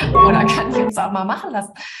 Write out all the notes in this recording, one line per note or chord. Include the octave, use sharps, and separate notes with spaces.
B1 D#3
F3 A#3 G4
A3 F4
B3 A4 B4